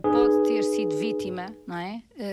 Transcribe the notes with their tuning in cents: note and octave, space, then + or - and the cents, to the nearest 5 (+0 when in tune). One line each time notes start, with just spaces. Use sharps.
D#4 -35 G#4 +0 B4 -10